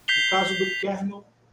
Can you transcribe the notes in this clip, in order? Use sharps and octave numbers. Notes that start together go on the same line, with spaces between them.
G6 B6 C7 F7 G7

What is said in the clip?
No caso do kernel